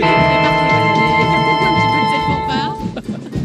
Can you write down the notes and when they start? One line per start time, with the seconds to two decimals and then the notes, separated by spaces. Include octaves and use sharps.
0.02 D#3 E3 E4 A4 C6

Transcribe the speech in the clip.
partir. Et partez, voilà. Écartez-vous un petit peu de cette fanfare.